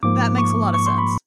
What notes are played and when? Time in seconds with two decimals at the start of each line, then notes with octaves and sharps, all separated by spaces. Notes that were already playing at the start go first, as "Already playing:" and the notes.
0.03 G#2 F3 A#3 D6
0.38 C#6
0.74 C#6
0.86 C6
0.98 B5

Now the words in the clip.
That makes a lot of sense.